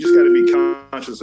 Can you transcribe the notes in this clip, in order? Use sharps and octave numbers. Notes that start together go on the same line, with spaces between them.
F4